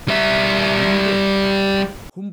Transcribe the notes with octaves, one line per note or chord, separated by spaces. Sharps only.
G3 E5